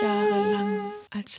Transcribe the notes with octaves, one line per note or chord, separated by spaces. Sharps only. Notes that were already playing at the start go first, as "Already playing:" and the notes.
Already playing: G#4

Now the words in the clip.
Jahre lang als